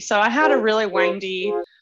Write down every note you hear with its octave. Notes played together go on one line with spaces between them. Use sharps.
G#5
F4 G#4 C5 G5
F4 G#4 C5
F4 G#4 C5